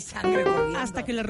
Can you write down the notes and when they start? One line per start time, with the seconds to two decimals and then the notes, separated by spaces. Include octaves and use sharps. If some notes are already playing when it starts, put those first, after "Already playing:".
0.24 F#4
0.35 C5
0.46 G4
0.57 A#4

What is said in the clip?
sangre corriendo. Hasta que le,